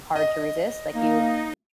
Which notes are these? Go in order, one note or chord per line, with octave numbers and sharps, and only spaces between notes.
D#5
A#3 D#4